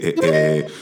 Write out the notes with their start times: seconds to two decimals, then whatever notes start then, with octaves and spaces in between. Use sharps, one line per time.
0.16 E4
0.21 C5
0.27 C#5
0.32 D#5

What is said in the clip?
אה,